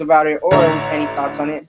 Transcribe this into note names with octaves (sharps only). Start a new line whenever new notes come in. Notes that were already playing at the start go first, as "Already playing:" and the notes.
A1 D3 C#5 E5 A#5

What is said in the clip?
about it or any thoughts on it,